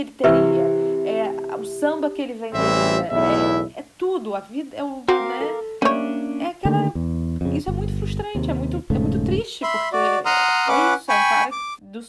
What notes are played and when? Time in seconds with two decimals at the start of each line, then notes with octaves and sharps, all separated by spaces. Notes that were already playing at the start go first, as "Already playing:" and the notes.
0.24 C3 E3 E4 G4 B4 E5 E6
2.53 A1 C#3 E3 G3 C4 E5
3.10 B1 E2 A2 E4 E5
5.08 C4 F#4 A#4 F5 D6
5.40 A4
5.82 G3 A#3 C#4 D4 C#5 E5
6.65 D3 D#3 A3 A#3
6.95 E2
7.41 F2 C#3
7.68 G1
8.35 D#2 C3
8.90 E1 G#2 C#3 A3
9.63 E5 B5 C6
9.92 F#4 D5
10.25 F#5 A#5 C6 D#6 F6
10.68 C#4 B4 F#5 D6
11.09 G5 G#5 B5 C#6
11.52 D6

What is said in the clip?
ele teria. É o samba que ele venderia. É, é tudo. A vida é o. né? É aquela. Isso é muito frustrante, é muito, é muito triste, porque é isso, é um cara dos